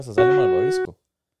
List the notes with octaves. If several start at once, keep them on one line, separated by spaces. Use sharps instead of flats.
F#4